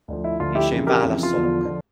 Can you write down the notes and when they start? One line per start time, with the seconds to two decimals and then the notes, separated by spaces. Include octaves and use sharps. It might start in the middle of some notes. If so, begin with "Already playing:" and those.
0.08 D2 D3 F3
0.24 E4
0.40 D2 D3 F3 F4
0.55 E4 G4
0.71 F2 C#3 E3
0.87 G4 A#4
1.03 F2 C#3 E3
1.23 F4
1.34 E2 D3 F3
1.65 D3 F3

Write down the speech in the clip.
és én válaszolok.